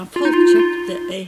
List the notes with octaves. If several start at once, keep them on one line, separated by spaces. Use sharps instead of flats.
F4
D#4
F4
F4